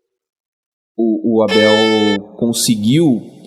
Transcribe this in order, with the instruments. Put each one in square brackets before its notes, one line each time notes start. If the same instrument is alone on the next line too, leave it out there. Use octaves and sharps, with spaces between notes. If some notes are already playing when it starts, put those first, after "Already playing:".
[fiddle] A4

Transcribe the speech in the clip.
o, o Abel conseguiu